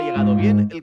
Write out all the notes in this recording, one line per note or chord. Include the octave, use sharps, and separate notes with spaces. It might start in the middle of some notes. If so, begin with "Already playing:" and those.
Already playing: F4
G#2
G#2